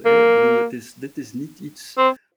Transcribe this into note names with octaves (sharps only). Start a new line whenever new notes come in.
A#3
C4